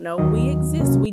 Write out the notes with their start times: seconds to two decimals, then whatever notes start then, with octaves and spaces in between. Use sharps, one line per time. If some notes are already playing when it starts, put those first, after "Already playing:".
0.18 D#2 D#3 F#3 D#5
0.80 C2 C3 F#3 A#3 C#4